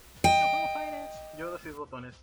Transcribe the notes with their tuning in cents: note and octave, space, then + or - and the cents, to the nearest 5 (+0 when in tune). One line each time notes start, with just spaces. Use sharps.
D#5 +0 G5 +10